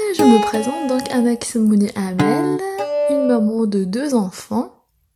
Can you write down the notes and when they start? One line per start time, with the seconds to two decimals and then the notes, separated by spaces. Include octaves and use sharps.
0.19 G#4
0.54 C#4
2.19 D3
2.78 D4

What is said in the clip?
je me présente donc Anna Kismouni Amel, une maman de deux enfants.